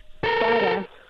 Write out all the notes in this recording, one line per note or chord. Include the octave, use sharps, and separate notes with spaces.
A4 A#4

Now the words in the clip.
para